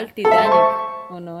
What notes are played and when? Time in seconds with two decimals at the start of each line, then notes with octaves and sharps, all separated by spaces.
0.25 A4
0.31 E5
0.38 A5
0.45 C5
0.52 C#6